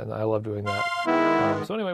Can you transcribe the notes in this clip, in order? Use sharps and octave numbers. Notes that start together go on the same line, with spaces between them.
F5 C6
D#3 G#3 B3 E4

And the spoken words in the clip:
and I love doing that. Um, so anyway,